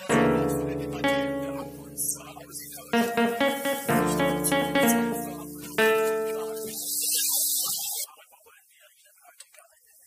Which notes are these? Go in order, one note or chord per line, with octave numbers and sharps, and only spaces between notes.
D2 C#3 E3 A3 A#3
C#4
A#3
A#3
C#4
C#4
D2 D3 F3 A3 A#3
C#4
C#4
C#4
A#3
A3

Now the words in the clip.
Eine sehr wertvolle Debatte. Wir haben uns außerirdische überlegt, wichtige Zukunftsaufgaben, die Grundlagen darüber wollen wir Ihnen heute gerne